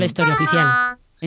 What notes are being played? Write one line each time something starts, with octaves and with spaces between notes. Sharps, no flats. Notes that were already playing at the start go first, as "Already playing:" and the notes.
A#4
A4
G4
D#4
B3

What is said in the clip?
la historia oficial. Sí.